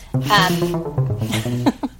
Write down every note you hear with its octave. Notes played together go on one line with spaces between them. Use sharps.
C3
D3
E3
F3
F3
E3
D3
C3
G#2
A2
A2
B2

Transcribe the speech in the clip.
Um,